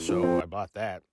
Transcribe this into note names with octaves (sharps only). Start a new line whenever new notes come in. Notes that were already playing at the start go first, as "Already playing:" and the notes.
Already playing: E2
F3
C4